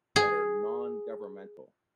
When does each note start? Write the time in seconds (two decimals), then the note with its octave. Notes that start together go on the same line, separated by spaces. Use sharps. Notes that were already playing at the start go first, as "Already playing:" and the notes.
0.16 G#4